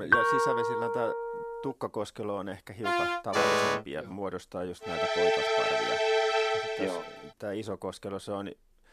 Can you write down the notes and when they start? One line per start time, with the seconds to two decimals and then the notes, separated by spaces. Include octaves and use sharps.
0.12 A#4 C#6 G6
2.84 F4
3.34 A2 G#3 B4 C#5 D5
4.79 A4 E5 G5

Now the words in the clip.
Ja sisävesillä tämä tukkakoskelo on ehkä hiukan tavallisempi ja Joo. muodostaa just näitä poikasparvia. Ja sitten tämä iso koskelo, se on